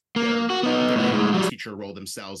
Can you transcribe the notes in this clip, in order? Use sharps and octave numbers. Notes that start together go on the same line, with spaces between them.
A#3
F#4
B3 D#4
A2 B3
A2 G#3
F#3 G3